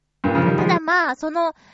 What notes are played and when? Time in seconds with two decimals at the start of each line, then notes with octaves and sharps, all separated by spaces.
0.24 G2 A#2
0.35 C#3 F3
0.46 D#3 G3
0.58 F3 G#3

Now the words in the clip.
ただまあ、その